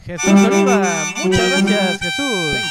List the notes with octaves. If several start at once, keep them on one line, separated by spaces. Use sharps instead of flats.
G3
F#3
G3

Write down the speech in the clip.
Jesús Oliva. Muchas gracias, Jesús.